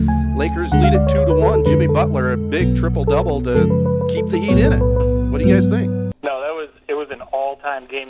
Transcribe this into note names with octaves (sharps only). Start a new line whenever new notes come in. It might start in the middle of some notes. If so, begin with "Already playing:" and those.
Already playing: D2 C#3 F3 A3
G#5
D2 D3 G#3 F#5
F5
D5
C#5
C#5
B4
A4
A4
F2 D3 G#3 B4
A4
B1 B2 F#3 B3
A4
A4
F#2 C#3 F3 G#3 A4
B4
B4
B4
A4
A4
B1 A2 F#3 B3 C#5
A4
B4
B4
G#2 F#3 B3